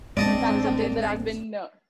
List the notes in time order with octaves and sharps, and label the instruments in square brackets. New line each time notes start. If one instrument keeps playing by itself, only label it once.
[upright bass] A1 B3 [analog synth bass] G#3 [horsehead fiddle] C4 D4 [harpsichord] D5 D#5 A5